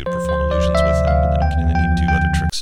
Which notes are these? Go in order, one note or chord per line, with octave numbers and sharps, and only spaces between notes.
F3 C5
D2 C5
D2
D5
F3
D2 E5
C3
D2 F5
D2
E2 G5
E2
F3 G5
F3
D3 G5
D3